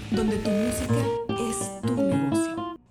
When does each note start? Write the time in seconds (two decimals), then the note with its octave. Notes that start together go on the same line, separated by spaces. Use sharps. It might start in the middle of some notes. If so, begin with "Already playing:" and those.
0.14 F#4
0.27 A4
0.45 D#5
0.89 A#2
1.03 A#4
1.29 G4
1.61 G3
1.83 A#2
1.97 C#4
2.11 C#3
2.32 E4
2.57 F4